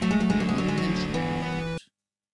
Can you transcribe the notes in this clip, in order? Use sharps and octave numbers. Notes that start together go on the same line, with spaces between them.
F#3 A3
G#3
F#3
D3 G#3
F#3
G#3
F#3 F#4
G#3
F#3
D3
E3 B3
B4